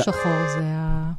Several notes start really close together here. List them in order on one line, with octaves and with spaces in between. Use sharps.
C5 G#4 D5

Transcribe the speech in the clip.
השחור זה ה...